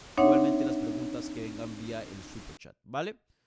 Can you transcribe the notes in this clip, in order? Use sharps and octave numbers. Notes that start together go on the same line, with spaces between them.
C4 D4 D#4 C#5 E5 F#5